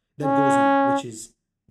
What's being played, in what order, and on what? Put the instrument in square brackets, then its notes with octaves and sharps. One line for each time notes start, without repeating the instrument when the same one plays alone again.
[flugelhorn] C#4